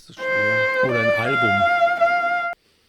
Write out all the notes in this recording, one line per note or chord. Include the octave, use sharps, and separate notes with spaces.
C5
D5
F5
F5